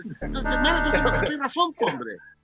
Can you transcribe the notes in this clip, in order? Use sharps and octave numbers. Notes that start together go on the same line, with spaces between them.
D1
D4 D#4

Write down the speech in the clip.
entonces, bueno, entonces me razón, hombre.